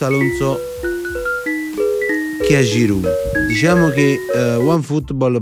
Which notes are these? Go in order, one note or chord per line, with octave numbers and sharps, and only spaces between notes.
C#7
F4 B6
B4
F4 F#6
F#6
B4
F6
D#4 B6
G#4 B4
B6
D#4 A#6
G#4 B4
D#4
A#4 C#5
D#4 G#6
C#7
B6
A#4 C#5
G#6
F#4 A#6
A#4 C#5
F#4